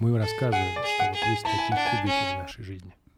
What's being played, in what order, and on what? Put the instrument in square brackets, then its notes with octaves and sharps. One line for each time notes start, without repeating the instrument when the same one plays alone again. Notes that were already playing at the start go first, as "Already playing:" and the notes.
[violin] A4
[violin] G#4 [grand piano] F#5
[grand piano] D5
[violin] G#4
[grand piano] F#5
[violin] G#4
[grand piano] G#5
[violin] E4 [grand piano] A5
[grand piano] G#5
[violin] D4 [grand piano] F#5
[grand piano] G#5
[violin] C#4